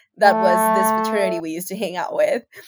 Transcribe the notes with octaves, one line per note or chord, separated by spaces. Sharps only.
A3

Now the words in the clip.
that was this fraternity we used to hang out with.